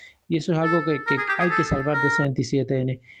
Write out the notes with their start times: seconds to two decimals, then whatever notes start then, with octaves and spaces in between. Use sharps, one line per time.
0.63 A4
1.07 A#4
1.18 G#4
1.28 G4
1.40 G#4
1.50 A4
1.93 A#4